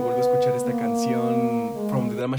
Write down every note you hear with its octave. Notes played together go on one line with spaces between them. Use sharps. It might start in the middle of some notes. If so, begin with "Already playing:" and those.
Already playing: B3
A#3
G#3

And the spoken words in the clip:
vuelve a escuchar esta canción From the Dama